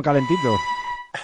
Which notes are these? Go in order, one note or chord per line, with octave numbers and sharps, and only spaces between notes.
B5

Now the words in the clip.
calentito.